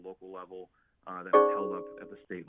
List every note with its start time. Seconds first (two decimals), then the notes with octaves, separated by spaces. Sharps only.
1.33 C#4 D#4 G#4 C5 D5 C#6